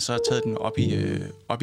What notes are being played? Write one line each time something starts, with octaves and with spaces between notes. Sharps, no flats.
A#4
A4
G2 D3 F3